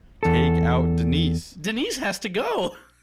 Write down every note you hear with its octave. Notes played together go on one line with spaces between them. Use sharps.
E2 A4